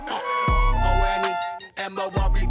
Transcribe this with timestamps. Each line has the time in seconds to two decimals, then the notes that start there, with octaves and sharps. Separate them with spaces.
0.21 B4 C#6
0.75 F5 A5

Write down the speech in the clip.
Uh.